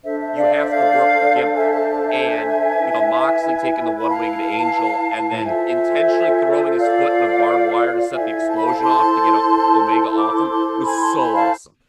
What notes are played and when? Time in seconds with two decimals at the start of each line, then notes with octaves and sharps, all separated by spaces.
0.03 D4 A4 C5 E5
0.20 E5
0.37 D5 F5
0.54 E5
0.71 D5 F5
1.55 E5 G#5
1.72 F5 A5
1.89 F5 A5
2.06 E5 G#5
2.74 E4 B4
3.98 B5
4.09 F5 A5
5.38 A5
5.44 F4 A4 C5 E5 G#5
6.79 D5 F5
8.14 E4 A4 C5 E5 G#5
8.48 A5
8.57 B5
8.65 F5 A5
8.81 A5 C6
10.17 B5 D6
10.28 B5
10.34 A5 C6
10.50 A5 C6
10.84 E4 A4 C5 G#5 B5
11.01 A5 C6
11.18 G#5 B5
11.35 F5 A5